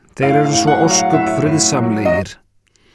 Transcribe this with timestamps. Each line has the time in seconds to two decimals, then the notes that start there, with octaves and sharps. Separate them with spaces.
0.22 A2 F5
0.45 F5
0.52 A2
0.67 F#5
0.83 F#3
0.91 F5
1.13 A2 E5
1.45 A2
1.75 F#3
2.05 F#3 D#5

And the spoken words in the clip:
Þeir eru svo óskup friðsamlegir.